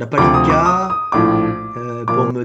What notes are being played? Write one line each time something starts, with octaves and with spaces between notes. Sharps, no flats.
D2 C3 F3 D6
D#6
D6
D#6
D#6
A#1 A2 F3 D6
A#2 F3 D6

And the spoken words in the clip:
la palinka euh, pour me